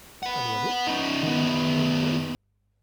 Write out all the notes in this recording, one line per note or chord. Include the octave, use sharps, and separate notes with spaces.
B4 F#5
C#4 D#4
D#3 B3